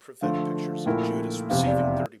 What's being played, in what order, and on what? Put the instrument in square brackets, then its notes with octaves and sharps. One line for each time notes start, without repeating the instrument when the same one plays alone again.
[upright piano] D3 F3 A3 [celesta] F5
[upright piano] A#1 A#2 A3 E4 A#4 [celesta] G5
[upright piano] F1 E2 C3 [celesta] F5
[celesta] D5
E5